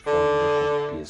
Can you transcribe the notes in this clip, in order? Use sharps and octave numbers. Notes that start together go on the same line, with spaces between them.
D3